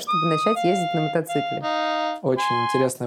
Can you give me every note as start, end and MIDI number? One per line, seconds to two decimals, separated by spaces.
0.09 0.53 87
0.56 1.13 77
1.29 1.57 77
1.63 2.15 63
1.63 2.15 77
2.38 2.83 80
2.38 2.83 84